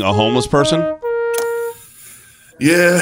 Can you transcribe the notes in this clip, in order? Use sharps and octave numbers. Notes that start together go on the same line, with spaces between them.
G#4
D#4
A#4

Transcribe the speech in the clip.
a homeless person. Yeah,